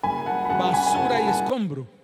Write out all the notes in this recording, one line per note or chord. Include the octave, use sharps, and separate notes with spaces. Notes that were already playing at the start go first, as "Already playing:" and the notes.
F#1 G#5 B5
F#5 A5
B5
F#2 F#5 A5
G#5 B5
G#5
F#1 F#5 A5
B5
F#5 A5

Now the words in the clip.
Basura y escombro.